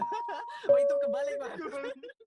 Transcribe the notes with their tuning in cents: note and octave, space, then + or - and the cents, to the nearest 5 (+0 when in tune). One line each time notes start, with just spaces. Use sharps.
A#5 +25
C#5 +35